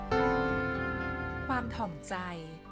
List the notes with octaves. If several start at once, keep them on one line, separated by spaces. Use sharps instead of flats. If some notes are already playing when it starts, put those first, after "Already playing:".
D#1 A1 C4 C#4 F4 A4 F#5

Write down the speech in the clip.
ความถ่อมใจ